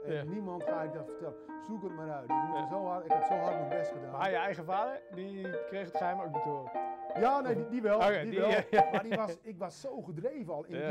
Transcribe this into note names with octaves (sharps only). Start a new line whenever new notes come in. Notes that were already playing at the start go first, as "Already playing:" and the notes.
Already playing: A4
D#4
D5
D#4 C5 D#5
A4
D#4
D#4
D#4 G5 A#5
D#4
A#4 D#5 G5
G5
D5 F5
D#5
F4 D5 F5
D5 F5
F4
A#4
F4 D5
F4
C5
A#4 D5
A#4 D#5 G5
A#4 F5 A5
F5
F4 D#5 G5
D#5
A#4 D5 F5
A#4
F4
A#4
A#4 D#5 G5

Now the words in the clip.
En Ja. niemand ga ik dat vertellen. Zoek het maar uit. Ik, moet Ja. er zo hard, ik heb zo hard mijn best gedaan. Maar je eigen vader, die kreeg het geheim ook niet te horen. Ja, nee, die, die wel. Die die- wel. ja, ja. Maar die was, ik was zo gedreven al in Ja.